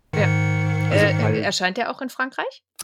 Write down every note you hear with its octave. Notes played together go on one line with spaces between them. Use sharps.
G#2 D#3 C#7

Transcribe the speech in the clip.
Ja. Also, Äh, erscheint der auch in Frankreich?